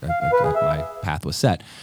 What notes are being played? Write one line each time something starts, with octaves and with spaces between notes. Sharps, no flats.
F5
F5
B4
G#4
E5